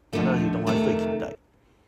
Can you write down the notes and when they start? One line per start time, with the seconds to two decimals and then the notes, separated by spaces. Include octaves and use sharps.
0.13 D#2 D3 F3 A3
0.67 F2 C3 D#3 A3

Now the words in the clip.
新しい友達と行きたい。